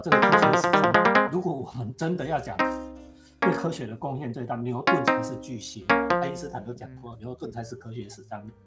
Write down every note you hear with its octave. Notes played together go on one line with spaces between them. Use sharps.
G#3 C4
G3 A#3
F3 G#3
D#3 G3
F3
F3
D#3 G3
F3
F3 G#3
G3 A#3
G#3 C4
C4 D#4
A#3 C#4
C#4 F4
C4 D#4
A#3 C#4
F3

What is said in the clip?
这个科学史上，如果我们真的要讲对科学的贡献最大，牛顿才是巨星哦。爱因斯坦都讲过，牛顿才是科学史上